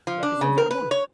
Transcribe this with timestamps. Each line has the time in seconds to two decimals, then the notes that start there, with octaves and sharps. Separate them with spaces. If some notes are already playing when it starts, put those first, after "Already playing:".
0.07 F3
0.23 D4
0.41 C#3
0.58 A#4
0.71 B4
0.91 C#5